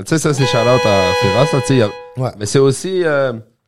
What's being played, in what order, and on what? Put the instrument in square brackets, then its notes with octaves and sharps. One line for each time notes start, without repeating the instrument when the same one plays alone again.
[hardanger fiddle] B4 G#5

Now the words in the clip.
Tu sais, ça, c'est shout-out à Firas, là, tu sais. a- Ouais. Mais c'est aussi, euh,